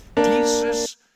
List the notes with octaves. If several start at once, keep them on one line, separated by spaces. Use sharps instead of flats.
A#3 D4